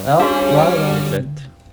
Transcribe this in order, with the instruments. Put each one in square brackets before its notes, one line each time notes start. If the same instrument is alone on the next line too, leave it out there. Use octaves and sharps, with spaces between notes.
[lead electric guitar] G3 [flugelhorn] C#4 [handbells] D4 [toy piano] F#4 G#4 F5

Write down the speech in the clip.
ja, nei, det Det er ikke er, lett.